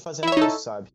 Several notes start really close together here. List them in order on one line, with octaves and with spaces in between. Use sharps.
E4 E5 C#5 D#4 A4